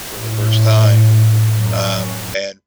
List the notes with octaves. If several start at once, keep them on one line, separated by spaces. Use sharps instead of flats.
A2
F#2